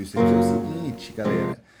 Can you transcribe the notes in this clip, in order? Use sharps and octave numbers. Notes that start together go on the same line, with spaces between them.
F#2 C#3 F#3 A#3 F4
C3 F3 G#3